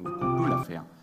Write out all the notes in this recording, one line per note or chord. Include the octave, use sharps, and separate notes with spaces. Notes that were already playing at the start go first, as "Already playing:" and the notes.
F3 D#6
C3 D6
C#6
D6